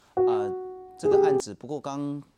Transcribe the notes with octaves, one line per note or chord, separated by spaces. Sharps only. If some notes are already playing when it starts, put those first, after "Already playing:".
F#4
G#4
G4